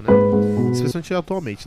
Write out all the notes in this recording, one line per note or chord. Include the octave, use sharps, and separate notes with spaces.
G#2 B4
G#2
B2